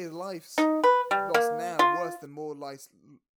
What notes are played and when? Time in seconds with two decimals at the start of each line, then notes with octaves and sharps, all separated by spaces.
0.58 D#4
0.84 B4
1.11 G3
1.34 A#3
1.79 F4